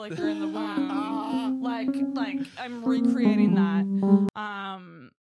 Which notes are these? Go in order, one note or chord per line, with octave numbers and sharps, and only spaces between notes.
F4
D#4
C#4
C4
C#4
C4
A#3
G#3
F3
G3
G3
G#3